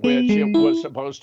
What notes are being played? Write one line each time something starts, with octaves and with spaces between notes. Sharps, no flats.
B3
G#3
E4